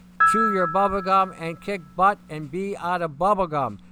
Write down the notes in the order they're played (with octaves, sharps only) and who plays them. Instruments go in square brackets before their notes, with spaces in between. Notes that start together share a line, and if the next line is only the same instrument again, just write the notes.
[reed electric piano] E6 G#6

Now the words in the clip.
chew your bubblegum, and kick butt and be out of bubblegum.